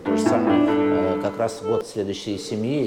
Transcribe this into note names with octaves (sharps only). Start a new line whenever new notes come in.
G2 A3
A2 B3
A2 D4
G2 A4
A4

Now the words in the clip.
То же самое э, как раз год следующей семьи.